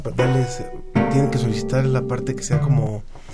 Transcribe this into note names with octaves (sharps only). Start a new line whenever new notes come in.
F#4 B4
C3 G3 A3 A#3
D3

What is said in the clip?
darles, tienen que solicitar la parte que sea como